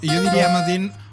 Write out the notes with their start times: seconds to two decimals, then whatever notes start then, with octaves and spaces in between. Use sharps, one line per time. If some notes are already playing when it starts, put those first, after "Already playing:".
0.08 F4
0.17 A#4
0.25 F4
0.33 F3
0.42 F4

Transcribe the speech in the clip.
Y yo diría más bien